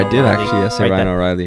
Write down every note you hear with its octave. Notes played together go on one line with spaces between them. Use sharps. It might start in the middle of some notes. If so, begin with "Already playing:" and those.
Already playing: B3 G#4
F4
D#5
B3 F5
B3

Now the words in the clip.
I did actually. Yes, say right, Ryan that- O'Reilly.